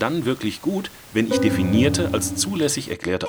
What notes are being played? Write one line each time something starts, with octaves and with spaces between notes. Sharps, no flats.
F2 G#2 C4 C#4 B4 C5
D4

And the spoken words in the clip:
dann wirklich gut, wenn ich definierte, als zulässig erklärte